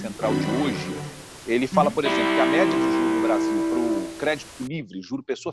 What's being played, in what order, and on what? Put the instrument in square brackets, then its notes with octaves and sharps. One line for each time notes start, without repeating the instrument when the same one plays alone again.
[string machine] F#2 D#3 C4 D4 F#4 B5
D3
[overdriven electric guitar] G3 E4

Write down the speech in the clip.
Central de hoje, ele fala, uhum. por exemplo, que a média de juro no Brasil para o crédito livre, juro pessoa